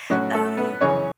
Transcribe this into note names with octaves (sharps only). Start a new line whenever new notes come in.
A2 F#3 C#4 F#4
A3 A4
B3 B4
F#2 C#3 E3 C#4 C#5